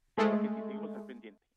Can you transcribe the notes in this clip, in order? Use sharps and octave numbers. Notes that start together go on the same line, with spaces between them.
G#3 A3